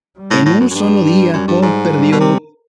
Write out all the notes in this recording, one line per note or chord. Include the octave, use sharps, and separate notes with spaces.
G3
A2
A2 F#3
F#2
F#2
G2
G3
F#2 G3
G2
G#2
G3
B2
C3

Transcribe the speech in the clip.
En un solo día Job perdió